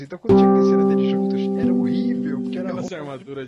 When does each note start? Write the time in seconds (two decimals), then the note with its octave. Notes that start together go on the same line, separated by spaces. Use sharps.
0.29 G3 C4 G4
1.63 B3